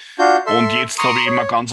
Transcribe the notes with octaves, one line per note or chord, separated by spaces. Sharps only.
D4 F4 F#4 G6
A4 E5 C6
A#5 C6 C#6 D#6
C#5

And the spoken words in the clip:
Und jetzt habe ich eben ein ganz